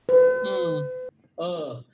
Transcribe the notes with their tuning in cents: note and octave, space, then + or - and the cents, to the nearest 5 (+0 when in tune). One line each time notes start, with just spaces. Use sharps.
B4 +45